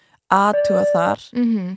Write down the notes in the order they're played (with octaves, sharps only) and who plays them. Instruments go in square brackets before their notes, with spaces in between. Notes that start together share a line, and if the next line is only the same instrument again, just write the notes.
[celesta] D5